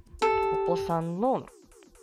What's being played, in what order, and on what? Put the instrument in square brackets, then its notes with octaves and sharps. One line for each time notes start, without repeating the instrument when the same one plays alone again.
[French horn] G4 [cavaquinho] A4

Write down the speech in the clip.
お子さんの